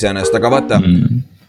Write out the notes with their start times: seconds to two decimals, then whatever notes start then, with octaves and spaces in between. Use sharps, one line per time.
0.23 G4 A#4
0.52 A#3 D4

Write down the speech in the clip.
iseenesest, aga vaata mm